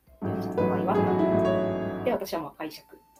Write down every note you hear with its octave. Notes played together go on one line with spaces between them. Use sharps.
A1 G#2 F#3 A3
A1 G#2 F#3 A3 B4
A1 G#2 F#3 A3 G#4
F#4
E4
A1 G#2 F#3 A3
C#5